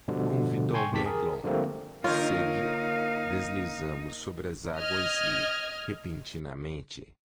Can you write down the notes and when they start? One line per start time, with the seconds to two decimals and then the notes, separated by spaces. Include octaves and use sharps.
0.08 B2 D3 F3 G3
0.74 G5 G#5 C6 C#6 G#6
0.91 E2 C3 D#3 G4 A5 B6
1.06 G#4 A#4
1.44 D3 F3 G3 A3 A#3 C4
2.04 D3 A#3 D#4 F4 A#4 C#5 F5
4.77 D#5 F6 G#6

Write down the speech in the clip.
Convidou-me Aglon. Seguiu. Deslizamos sobre as águas e, repentinamente,